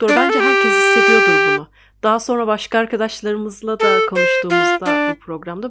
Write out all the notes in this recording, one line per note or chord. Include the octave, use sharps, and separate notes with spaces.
D4
F4
A4
G4
A4
C5
F4
D4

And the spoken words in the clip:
doğru. Bence herkes hissediyordur bunu. Daha sonra başka arkadaşlarımızla da konuştuğumuzda bu programda